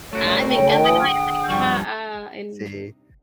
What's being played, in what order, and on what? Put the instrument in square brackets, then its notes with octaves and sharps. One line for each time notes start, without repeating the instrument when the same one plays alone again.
[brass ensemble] C#3 G#4 C#5 [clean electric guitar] A3 F#4 A#4
[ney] G5
[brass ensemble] D3 G#4 F#5 [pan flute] D#6
[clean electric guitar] G2 F3 G3 [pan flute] C#6